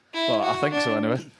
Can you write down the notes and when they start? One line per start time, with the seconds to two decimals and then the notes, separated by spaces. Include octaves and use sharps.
0.14 E4
0.43 F#4
0.71 D4